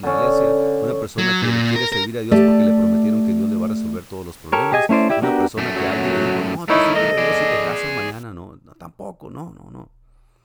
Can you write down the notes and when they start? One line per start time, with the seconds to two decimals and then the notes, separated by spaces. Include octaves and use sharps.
0.03 D3 C#4
1.18 F#3
1.42 A#2
1.76 A#4
1.92 A#4
2.31 A3 G4 D5 A5
4.52 G4 A4 A#4 C#5
4.72 G4 G#4 D#5 G#5
4.89 A3 C#4 E4 C5 D5
5.09 E4 G4 D5 E5
5.22 B3 D4 F#4 G4 A#4
5.58 F#2 A3
5.76 F#3
6.68 A3 D#4 E4 A#4 C#5
6.94 A4 D#5
7.18 G#4 D5